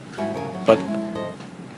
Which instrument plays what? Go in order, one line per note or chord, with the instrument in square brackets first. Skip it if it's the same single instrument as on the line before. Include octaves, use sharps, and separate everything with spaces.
[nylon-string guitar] G#2 G3 E4 F#4 G#5
C#3 A#4 E5 G#5
F#3
D#2 F#3 C#4 A5
G#3 E4
A4 C5 D#5